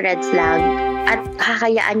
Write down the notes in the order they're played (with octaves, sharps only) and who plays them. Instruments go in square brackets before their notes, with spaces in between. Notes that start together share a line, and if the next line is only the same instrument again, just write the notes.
[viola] C4 G4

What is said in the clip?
red flag, at hakayaan